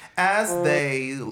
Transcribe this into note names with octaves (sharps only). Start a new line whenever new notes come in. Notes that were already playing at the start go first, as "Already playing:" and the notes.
F3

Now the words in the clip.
as they